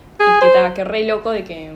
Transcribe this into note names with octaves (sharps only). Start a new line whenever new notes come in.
G#4
C5